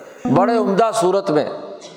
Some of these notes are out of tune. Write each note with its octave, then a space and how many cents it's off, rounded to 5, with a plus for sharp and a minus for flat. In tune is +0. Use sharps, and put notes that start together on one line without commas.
B3 -5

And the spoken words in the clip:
بڑے عمدہ صورت میں۔